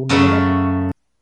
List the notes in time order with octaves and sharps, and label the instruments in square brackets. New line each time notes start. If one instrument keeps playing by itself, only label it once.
[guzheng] F#2 C#3 A3 C#5 E5 F#5